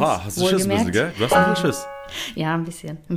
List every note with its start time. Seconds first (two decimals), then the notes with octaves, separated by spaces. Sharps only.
1.31 C#5 G#5 D#6 F#6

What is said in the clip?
Oha, hast du Schiss ein bisschen, gell? Du hast ein bisschen Schiss. Ja, ein bisschen, ein Ja.